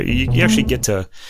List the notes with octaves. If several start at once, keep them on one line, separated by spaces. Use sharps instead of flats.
F1
B2
A3
C#2
B1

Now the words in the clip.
you you actually get to